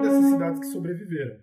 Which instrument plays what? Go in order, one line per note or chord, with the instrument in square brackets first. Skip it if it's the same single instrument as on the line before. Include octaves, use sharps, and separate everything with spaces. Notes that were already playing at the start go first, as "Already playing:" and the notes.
Already playing: [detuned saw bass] C#4